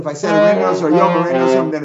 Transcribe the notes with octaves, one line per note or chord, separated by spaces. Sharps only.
G#3
F#2
F3
C3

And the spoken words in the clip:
if I said harein nazar yom harein nazar yom, then